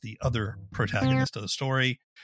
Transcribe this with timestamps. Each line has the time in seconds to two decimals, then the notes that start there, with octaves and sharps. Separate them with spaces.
0.22 E2 G2
0.72 G1 A#3
1.02 C3 D#3 C4